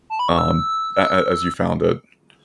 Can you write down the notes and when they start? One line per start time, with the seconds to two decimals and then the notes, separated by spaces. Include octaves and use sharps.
0.10 A5
0.19 B5
0.28 C#6
0.38 E6
0.94 E6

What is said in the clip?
um, as you found it.